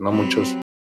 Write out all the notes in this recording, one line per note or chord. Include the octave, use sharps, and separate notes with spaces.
F#3 C4 G4 B4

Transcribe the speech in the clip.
¿no? Muchos